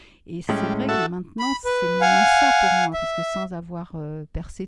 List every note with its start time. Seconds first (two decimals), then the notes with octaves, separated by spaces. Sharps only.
0.49 A2 G3 G#3 C#4
0.89 F#4 A4 E5
1.39 B5
1.65 B4
2.01 F5 F#5 G#5
2.93 E5